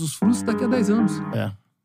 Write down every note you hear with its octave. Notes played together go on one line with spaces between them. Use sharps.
G2
G#3
G2
D#3